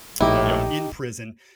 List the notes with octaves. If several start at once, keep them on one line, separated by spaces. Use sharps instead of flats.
A#1 A2 D#4 E4 G4